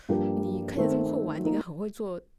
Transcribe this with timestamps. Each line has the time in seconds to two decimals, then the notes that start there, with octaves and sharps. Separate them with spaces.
0.09 G2 F3 A#3 D4 G4
0.77 D#3 A3 C4
1.45 A#3 D#4